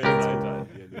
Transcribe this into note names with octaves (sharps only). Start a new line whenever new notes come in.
C#2 G4 A#4